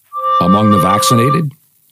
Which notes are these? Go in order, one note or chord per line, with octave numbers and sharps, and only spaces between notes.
C5 D6